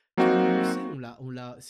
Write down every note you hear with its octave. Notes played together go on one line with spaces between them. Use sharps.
F#3 A#3 C4 D#4 F#4